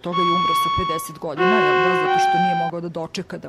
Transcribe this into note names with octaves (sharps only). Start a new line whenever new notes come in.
C#6
F#4 C5
G5